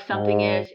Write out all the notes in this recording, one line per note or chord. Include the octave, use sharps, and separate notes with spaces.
G#2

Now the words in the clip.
something is,